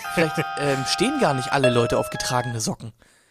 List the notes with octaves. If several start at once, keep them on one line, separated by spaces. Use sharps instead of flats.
F5 G5 D#6
D#5 E6
G#5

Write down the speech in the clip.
Vielleicht ähm, stehen gar nicht alle Leute auf getragene Socken.